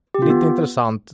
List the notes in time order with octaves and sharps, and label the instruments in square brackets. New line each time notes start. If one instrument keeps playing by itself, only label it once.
[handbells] G4
F4
B3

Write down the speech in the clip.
Mm. Lite intressant.